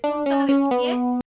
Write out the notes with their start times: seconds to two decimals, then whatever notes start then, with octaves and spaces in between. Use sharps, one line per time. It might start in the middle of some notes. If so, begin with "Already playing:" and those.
0.04 D4
0.26 C#4
0.49 C#4
0.71 B3